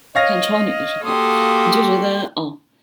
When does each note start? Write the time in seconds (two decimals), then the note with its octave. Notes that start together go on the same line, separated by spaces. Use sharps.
0.15 C#5 D#5 F5 A#6
1.04 A#3 F#4 G4 A4 C6 D#6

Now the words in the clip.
看超女的时候，你就觉得哦，